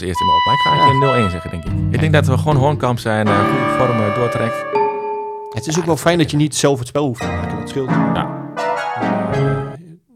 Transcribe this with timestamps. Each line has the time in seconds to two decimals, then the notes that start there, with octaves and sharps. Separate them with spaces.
0.15 B5
1.02 E5
1.67 G2 D#3
2.51 F4
3.26 A2 D3 G3 C#5 D5
4.73 G#4 A5
7.18 F2 D3 A#3 D#6 A#6 B6
7.88 C#3 E3 F3 A3 D4 D#4
8.57 B4 D5 E5 F5 A5 A#5
8.76 F#5 G#5 C#6 D#6 F6
9.00 F#3 G#3 A3 C4 D#4 G4
9.30 G#1 C#3 G#4 E5 G6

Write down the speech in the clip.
eerste in me op. Maar ik ga een Ja. keer 0-1 zeggen, denk ik. Ik denk dat we gewoon Hoornkamp zijn, eh, goede vorm eh, doortrekt. Het is ook wel fijn dat je niet zelf het spel hoeft te maken. Dat scheelt dan nog. Ja. Dan, eh,